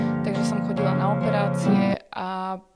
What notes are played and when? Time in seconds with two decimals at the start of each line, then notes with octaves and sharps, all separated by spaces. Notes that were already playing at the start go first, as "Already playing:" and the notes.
Already playing: G2 D3 F3 A#3
0.33 G2 D3 F3 A#3
0.76 F2 C#3 F3
1.21 F2 C#3 F3
1.63 A#2 G3 B3 E4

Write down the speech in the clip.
Takže som chodila na operácie a